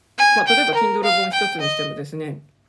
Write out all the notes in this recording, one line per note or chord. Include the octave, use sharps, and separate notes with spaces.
G#5
G5
A#4
F5
G5
D#5